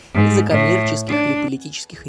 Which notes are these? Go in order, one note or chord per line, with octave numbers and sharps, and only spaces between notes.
G#2
A2
D4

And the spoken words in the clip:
из-за коммерческих или политических